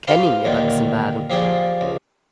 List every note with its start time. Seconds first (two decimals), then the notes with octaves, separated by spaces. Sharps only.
0.07 F4 G4 B4 C5 G5 B5
0.45 D#2 A#2 D3 D#3
1.30 F3 G4 G#4 D5
1.81 C#2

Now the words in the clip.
Canning gewachsen waren.